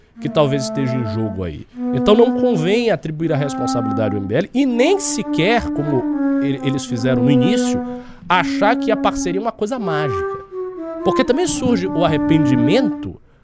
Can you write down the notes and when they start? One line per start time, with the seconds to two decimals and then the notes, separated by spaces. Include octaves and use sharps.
0.16 A#3
0.27 A3
1.73 B3
3.20 C4
4.66 D4
5.74 E4
5.87 D#4
5.99 D4
6.12 C#4
6.49 C4
6.86 B3
6.93 C4
7.01 B3
8.32 C#4
9.77 G4
10.51 F#4
10.76 E4
11.00 F4
11.24 D#4
11.43 D4
11.54 C4
11.61 C#4
11.80 D4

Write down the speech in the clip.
que talvez esteja em jogo aí. Então não convém atribuir a responsabilidade ao MBL e nem sequer, como eles fizeram no início, achar que a parceria é uma coisa mágica. Porque também surge o arrependimento